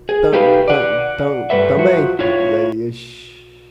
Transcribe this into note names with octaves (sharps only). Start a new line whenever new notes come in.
G#4
A3 D#4 G4 B4 F5
D5 F#5
G2 A3 B4 E5
F3 F#4
E4 F4 C#5